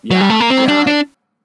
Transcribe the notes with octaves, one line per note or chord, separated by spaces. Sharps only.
F#3
G3
A3
A#3
C4
D4
D4